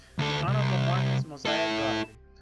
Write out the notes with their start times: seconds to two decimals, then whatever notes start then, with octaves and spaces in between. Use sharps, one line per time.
0.19 D2 A4
0.48 C2
1.46 E4 A4